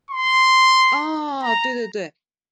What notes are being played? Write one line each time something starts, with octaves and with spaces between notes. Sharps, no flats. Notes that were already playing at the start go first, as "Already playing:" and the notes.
C6
A#5